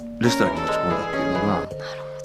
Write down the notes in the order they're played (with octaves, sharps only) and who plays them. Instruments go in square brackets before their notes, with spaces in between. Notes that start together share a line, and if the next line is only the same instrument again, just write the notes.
[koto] C#4 [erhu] A#4
[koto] E3
[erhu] A4
[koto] G#3
[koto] E3 [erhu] G#4
[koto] C#4
E3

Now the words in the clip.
レストランに持ち込んだっていうのが。なる